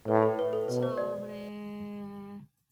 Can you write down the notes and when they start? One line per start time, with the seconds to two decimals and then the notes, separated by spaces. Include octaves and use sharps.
0.08 A2 B4
0.23 A4
0.39 B4
0.53 A4
0.68 B2 B4
0.83 C5
0.98 D5